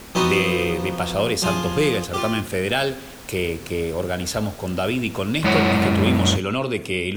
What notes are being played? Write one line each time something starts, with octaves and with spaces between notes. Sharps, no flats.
F3 B3 C4 D#4 F#4
F3 F4 G#4
F4 G4
F#2 G#3 E4 C#5 F#5